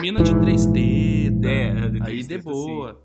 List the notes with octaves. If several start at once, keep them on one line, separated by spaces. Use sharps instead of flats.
A#1 G#2 E3